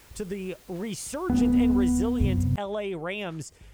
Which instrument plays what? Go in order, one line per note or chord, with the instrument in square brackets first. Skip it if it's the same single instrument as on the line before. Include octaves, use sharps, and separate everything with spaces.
[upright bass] D1 [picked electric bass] B3
[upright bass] F#2 C3